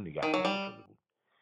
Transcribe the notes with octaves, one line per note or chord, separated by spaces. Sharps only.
D#3
F#3
G3